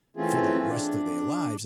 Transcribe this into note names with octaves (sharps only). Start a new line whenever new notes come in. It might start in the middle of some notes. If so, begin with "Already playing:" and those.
E3 A3 C4 C#4 F4 G#4
D4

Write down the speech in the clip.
for the rest of their lives.